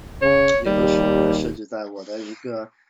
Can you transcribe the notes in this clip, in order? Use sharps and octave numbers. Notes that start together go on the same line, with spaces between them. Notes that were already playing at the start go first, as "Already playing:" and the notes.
C#3 C#5
D#2 G3